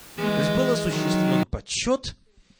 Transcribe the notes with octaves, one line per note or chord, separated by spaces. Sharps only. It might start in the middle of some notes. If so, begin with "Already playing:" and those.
E3 G#3
D#3 F#3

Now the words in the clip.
То есть был осуществлен подсчет,